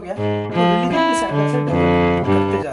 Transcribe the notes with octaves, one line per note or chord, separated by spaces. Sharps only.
G#2
F3
E4
D3
F2
G2